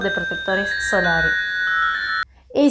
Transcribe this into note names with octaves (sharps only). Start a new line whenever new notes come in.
G6
G#6
A#6
F#6
F#6
E6
F6
A6